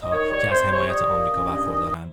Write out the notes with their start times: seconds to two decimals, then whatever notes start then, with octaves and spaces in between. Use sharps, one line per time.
0.03 D#5
0.12 D#3 C#5
0.31 G3 C#5
0.50 C3 C5
0.70 C3 C#5
0.89 G3 D#5
1.10 A#3
1.29 C#4
1.47 G2
1.67 D#3